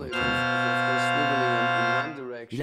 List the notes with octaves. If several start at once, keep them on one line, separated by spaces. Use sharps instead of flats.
B2 C5 F5 F6